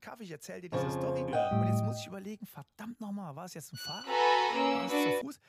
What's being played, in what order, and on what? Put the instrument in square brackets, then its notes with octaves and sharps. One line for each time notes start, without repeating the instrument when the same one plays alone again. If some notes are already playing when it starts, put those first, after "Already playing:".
[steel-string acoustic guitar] F2 C#3 F3
[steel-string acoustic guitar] D#5 G5 [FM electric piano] F#5
[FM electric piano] A2 G3
[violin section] F#6
F#4 A4 B4 G#5 A#5 B5
A#3 C#4 E6
D4 F#4 B4